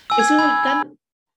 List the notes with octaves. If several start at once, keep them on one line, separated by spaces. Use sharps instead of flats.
G#5 E6
G#6
B5 E6 G#6
G#5 B5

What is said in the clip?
Ese volcán,